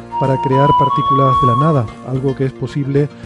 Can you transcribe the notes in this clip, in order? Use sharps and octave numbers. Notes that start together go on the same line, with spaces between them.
A#5
B5
C#6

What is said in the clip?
para crear partículas de la nada, algo que es posible